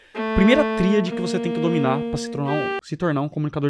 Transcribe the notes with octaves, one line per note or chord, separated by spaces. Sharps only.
A3
A#3
G4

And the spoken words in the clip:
Primeira tríade que você tem que dominar para se tornar, um, se tornar um comunicador